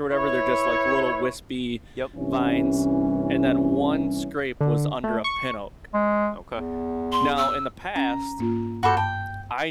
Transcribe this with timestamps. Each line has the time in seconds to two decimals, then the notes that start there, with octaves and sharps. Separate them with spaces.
0.12 E4 B4 C#5
2.16 C2 G2 E3 C#4
4.61 D3
5.04 A3
5.24 C#6
5.94 G#3
6.53 E2
7.12 C6
7.38 E6
7.96 C#4 A#5
8.39 G#2 A#3 F4
8.83 G2 F#4 A4 C5 B5 D6
8.97 G5 A5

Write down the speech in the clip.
or whatever. They're just like little wispy yep. vines. And then one scrape was under a pin oak. Okay. Now in the past, I